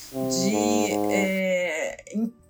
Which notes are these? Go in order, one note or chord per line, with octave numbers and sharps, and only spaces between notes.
C3
G#2
G#2